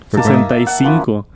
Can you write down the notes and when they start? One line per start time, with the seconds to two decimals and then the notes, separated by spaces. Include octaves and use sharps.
0.16 A#3 D#4 A5
0.27 E5
0.34 D#5
0.50 E5
0.67 F#5
0.84 F3 A#3 C#4 E4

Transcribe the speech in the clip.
65.